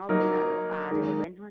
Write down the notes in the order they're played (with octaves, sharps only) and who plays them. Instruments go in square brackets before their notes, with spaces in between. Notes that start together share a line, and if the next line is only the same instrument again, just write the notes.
[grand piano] F#3 A#3 D#4 A#4
D#3 G#3 D#4 A#4